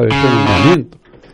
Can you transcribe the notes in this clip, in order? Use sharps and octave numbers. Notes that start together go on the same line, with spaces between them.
C#3
B2
C#3